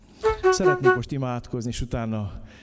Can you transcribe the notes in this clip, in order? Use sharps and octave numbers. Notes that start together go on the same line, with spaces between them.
A4
F#4
F#4
F#4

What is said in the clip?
Szeretnék most imádkozni, és utána